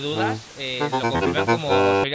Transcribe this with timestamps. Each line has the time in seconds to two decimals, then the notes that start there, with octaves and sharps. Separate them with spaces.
0.14 A2
0.81 D3
0.92 C3
1.03 A#2
1.14 E2
1.21 G2
1.26 F2
1.37 G2
1.48 A#2
1.70 G2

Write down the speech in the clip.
dudas, eh, lo confirman como soy